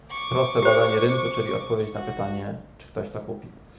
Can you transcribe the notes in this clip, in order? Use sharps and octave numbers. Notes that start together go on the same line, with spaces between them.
C#6 D6
G4 C5
F#4